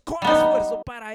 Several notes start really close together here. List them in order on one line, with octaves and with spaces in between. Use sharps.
G3 B3 D#4